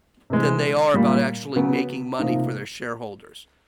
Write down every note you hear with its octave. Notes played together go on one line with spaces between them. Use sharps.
C3 E3 G#3
A#2 G3 A#3
C#3 F#3 B3
C3 F3 A#3 D#4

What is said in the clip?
than they are about actually making money for their shareholders.